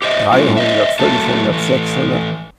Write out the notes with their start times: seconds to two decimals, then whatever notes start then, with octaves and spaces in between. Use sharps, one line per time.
0.02 G4 C5 D#5 E5
0.33 G3 A3 C4 C#4 F4
0.57 C5 D#5 E5
0.99 F#3 A3 A#3 A5
1.49 E3 A3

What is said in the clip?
300, 500, 600,